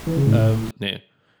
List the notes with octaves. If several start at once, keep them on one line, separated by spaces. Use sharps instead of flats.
E3
C#3
A2